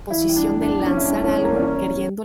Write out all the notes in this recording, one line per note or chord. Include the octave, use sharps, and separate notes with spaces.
E3 E4
G3
D4
E2
D4
E2
D4
E3 C#4
E4
G3 D4
E2 C#4 C#5
E2 A#3 A#4
D5
E3 C#4 C#5
A3